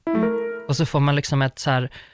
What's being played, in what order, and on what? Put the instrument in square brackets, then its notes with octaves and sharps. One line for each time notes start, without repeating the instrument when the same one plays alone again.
[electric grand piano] E4
A3
A#4